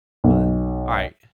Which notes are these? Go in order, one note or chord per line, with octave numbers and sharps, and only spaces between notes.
B1